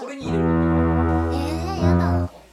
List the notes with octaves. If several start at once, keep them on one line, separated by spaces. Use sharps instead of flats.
E2
F2